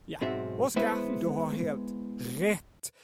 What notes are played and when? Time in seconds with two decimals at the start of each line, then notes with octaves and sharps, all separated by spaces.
0.21 B1 G#2 C4 F#4 E5
0.76 G#3 B3 E4 B4 C5 E5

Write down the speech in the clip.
Ja. Oskar, du har helt rätt.